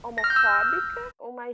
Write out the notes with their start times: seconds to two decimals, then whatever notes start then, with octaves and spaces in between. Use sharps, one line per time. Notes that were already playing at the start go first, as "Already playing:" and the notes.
0.18 A#6
0.24 F6
0.30 G6
0.36 E6